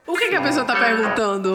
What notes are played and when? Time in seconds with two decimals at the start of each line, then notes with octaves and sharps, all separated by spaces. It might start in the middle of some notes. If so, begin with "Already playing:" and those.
0.15 F4
0.38 G2
0.73 G3 A3 A4 C#5
1.03 B1 F2 A2 G#3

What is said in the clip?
O que, que a pessoa tá perguntando?